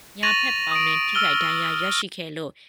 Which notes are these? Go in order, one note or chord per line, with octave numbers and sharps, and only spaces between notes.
C#6 A6 A#6 D#7 F7 F#7
D#6 D7
E6 F6 G7